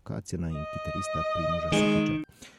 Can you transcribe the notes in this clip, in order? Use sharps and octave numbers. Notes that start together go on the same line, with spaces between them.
D#5
D#3 G#3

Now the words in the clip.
Kacjana in kitarista Primoža Sukiča.